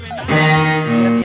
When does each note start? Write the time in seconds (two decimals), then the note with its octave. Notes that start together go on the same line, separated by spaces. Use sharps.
0.28 D#3
0.86 A#2